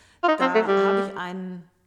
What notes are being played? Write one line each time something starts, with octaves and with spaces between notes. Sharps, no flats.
F4
D#4
C4
A3
G3